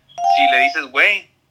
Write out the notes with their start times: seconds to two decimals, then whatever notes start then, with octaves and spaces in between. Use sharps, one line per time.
0.18 F5
0.24 G5
0.30 F5